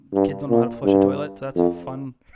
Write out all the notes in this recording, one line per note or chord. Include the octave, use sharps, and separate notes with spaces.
G2
A#2
G2
F2